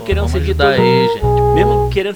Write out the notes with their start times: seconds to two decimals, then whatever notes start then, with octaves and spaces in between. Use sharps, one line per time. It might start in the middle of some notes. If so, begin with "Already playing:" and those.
0.12 D#2
0.78 B2 F#3 A#4
1.22 B1 B2 G#4